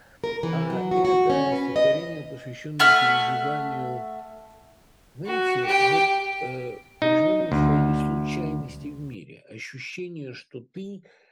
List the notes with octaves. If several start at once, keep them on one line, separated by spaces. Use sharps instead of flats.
A#4
E3
F#3
F#4
F#4
C#4
B4
D#5
A3 E5 F#5 F6
F#4
G4 G5
D#4
D2